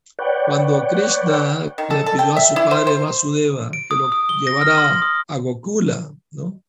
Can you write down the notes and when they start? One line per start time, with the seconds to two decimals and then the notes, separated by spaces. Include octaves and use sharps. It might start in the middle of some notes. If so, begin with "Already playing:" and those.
0.19 B4 C#5 D5 F#5 G5
1.78 D#3
1.91 A4
2.06 A4
2.19 G5
2.36 E5
2.56 E4
2.71 C5
2.87 C5
3.73 D7
3.91 D#6
4.12 D#6
4.29 G7
4.47 A#6
4.61 F6
4.78 C6
5.02 D#6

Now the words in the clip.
Cuando Krishna le pidió a su padre Vasudeva que lo llevara a Gokula, ¿no?